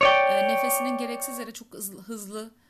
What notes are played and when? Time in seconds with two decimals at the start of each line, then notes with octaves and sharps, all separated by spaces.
0.01 C#5 D5 G5